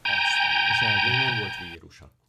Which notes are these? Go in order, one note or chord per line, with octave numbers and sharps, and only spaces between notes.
G5 G#5 A#5 G6